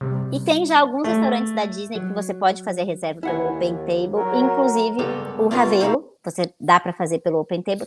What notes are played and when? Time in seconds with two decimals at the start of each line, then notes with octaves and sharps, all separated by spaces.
0.01 C3 G3
1.04 A3
1.95 F#3
3.23 D#2 E4 F#5 G#5
4.15 F#3 A#4
4.99 C#2 G2 A#3 B3 G4 A4
5.51 A3 B3 F4 A#4
5.80 A3 D#4 E4 F5 A#5 B5